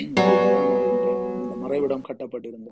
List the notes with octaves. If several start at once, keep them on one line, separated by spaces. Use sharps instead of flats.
F#3 G3 B3 F#4 B4 D5 G#5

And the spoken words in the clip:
கீழே தான் அது இந்த இந்த மறைவிடம் கட்டப்பட்டிருந்தது.